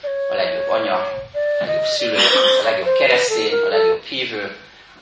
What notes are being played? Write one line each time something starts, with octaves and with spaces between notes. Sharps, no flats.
D5
C#5
D5
D#5
D5
C5
C#5
C5
B4
A4
A#4
A4